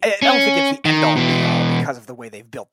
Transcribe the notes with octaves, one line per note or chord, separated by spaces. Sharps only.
C#4
D#3
B2 E3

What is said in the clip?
I don't think it's the end all be all because of the way they've built